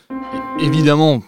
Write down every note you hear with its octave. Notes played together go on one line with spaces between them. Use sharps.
C4
C4
D#3